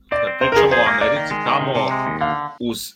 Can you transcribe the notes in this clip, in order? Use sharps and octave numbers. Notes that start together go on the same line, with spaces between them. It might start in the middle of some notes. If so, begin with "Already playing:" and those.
C4 D5
C4
C3 C5
A#4
F2 G#4
G#4 C5
A#3
A#3 D5
D#3
G#3
D#3
C3
C3
G#3
D#2
D3 F5